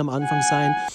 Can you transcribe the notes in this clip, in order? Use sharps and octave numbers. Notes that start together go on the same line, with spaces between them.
F#5 G#5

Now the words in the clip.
am Anfang sein,